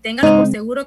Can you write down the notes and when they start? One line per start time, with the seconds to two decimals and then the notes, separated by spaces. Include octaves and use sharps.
0.23 C#3 G#3 C4 D#4